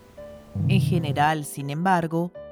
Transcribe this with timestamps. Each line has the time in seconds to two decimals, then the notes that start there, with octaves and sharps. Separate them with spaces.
0.55 G2
0.60 D#3
0.65 C3